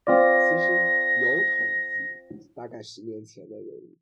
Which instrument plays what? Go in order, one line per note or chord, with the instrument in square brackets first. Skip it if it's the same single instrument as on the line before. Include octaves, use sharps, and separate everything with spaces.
[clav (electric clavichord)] C4 F4 D5 [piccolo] A#6